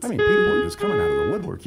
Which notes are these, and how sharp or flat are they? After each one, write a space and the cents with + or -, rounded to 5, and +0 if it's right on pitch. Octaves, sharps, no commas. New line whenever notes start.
G#4 +10
G#4 +15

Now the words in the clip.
I mean, people are just coming out of the woodwork.